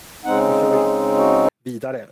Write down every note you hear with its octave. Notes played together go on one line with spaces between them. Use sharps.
C#3 G#3 C4 D#4 F#5
G#4
F#4